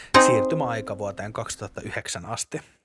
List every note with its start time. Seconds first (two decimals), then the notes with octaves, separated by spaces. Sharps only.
0.14 C4 D#4 G#4